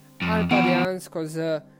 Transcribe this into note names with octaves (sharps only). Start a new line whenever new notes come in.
F2
E3 F3 B3 D7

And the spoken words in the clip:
ali pa dejansko z